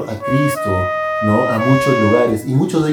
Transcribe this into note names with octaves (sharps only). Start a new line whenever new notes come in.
C#5
D#5
C#5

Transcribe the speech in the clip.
a Cristo, ¿no? A muchos lugares y muchos de